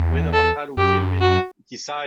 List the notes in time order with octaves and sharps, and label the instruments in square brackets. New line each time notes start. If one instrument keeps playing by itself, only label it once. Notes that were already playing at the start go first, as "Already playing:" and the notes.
Already playing: [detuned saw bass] E2
[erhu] A4
[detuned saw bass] F#2 [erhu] G4
[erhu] F#4